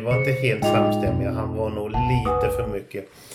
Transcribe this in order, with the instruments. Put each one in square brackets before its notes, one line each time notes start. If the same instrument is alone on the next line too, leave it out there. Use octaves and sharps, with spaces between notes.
[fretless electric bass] C#3 [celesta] G#4 C5 C#7
[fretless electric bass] A2 G#3 [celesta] D#4 F4 F7 [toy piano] G#4 D#5 G5
[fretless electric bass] F2 B2 C4
[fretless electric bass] F#1 C2 [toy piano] F#5 [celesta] A5
[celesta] B4 F#5 G#5 [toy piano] D#6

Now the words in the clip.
var inte helt samstämmiga. Han var nog lite för mycket